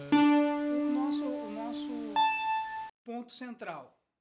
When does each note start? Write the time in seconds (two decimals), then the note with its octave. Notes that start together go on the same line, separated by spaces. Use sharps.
0.12 D4
2.16 A5